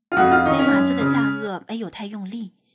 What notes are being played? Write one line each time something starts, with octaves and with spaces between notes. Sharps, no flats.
F4
F2 F#4
F4
D#3 D#4
C#4
F#2
C#3